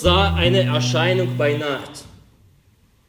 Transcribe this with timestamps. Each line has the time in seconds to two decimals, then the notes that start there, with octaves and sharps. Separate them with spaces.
0.05 E2
0.44 B2